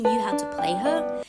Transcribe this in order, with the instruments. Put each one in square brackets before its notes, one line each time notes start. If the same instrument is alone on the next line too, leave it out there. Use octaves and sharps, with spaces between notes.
[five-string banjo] B4 [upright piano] A5
[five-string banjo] D4
[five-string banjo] E3 [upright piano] G5
[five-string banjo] B3 [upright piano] D5